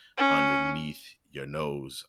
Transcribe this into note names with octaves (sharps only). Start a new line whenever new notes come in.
C#4